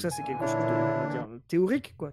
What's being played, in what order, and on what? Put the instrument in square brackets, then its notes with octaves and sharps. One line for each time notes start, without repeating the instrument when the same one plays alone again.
[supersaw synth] A#2 D3 E3 [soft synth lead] G#5
[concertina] D4 [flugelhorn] E4 [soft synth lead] C#5